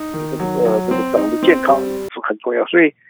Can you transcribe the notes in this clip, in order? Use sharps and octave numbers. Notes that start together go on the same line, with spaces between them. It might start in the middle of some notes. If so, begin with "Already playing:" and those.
Already playing: D#4
D#3
F#3
F#3
C4
D#4
C4
G3